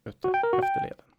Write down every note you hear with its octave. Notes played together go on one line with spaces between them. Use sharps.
F#4
G5
A#4
F#4
G5